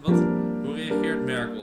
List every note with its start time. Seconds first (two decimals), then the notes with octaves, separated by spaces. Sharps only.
0.08 F3 G3 A#3 D4 A#4
0.90 G3 A#3 D4 A#4